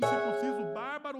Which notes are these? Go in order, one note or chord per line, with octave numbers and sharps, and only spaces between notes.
G#4 C#5 E5 F#5 G#5